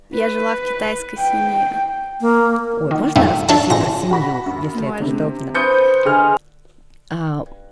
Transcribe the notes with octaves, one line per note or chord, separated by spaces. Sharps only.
B4
G5
A#3
D#3
F2 G#2 G3 A3
D4 A4 C#5 E5 A5
A1 G#2 F3 A#6
F#4 B5 A#6
F#2
C3
B4 C5 D#6 G6 C#7
D3 G#4 D#5 G#5 F6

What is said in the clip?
я жила в китайской семье. Ой, можно расспросить про семью, если можно. это удобно? А,